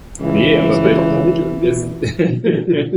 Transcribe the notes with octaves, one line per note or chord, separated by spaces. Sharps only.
C#2 E3